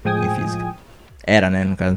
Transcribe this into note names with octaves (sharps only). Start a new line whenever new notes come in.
A2 F3 G#3 G5 G#5 D#6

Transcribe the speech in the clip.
em física. Era, né, no caso.